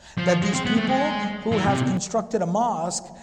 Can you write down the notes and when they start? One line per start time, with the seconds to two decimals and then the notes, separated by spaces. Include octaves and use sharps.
0.18 F3
0.42 G#3
0.54 C4
0.65 B3
0.77 A3
0.89 G#3
1.52 E3
1.68 C3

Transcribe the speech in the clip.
that these people who have constructed a mosque,